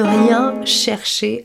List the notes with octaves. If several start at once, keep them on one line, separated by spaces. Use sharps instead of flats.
A3 B3 C4 D#4 G#4